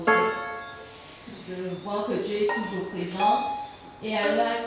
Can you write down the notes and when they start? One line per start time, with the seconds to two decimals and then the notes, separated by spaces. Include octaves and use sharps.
0.07 A4 C#5 F5
2.49 A#5
3.20 G#5
4.23 D4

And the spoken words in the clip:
en fait. De voir que Dieu est toujours présent. Et à l'heure